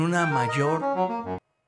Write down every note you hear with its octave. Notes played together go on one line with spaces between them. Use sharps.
G5
A#4
D#5
D#4
C#4
F#3
A#3
F#2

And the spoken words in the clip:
una mayor